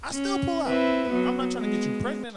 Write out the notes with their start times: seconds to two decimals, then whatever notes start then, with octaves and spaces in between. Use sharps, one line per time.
0.13 C#4
0.67 C4 E4 B4
1.11 F#3 B3
1.58 G#3 B3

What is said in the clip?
I still pull out. I'm not trying to get you pregnant.